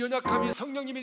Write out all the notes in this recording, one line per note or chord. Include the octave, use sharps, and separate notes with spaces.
D#2 D#3 F#3 C6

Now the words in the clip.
연약함이 성령님이